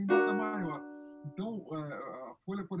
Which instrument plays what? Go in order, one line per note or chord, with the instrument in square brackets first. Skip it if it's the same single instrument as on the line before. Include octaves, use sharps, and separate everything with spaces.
[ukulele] D4 F#4 A#4 F#5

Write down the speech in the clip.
ainda maior. Então, é, a Folha, por